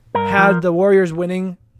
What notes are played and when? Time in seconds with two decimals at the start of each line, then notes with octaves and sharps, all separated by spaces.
0.15 G2 A#4
0.38 F3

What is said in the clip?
had the Warriors winning